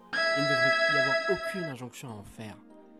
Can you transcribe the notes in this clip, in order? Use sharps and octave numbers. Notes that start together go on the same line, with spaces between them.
E5 G#6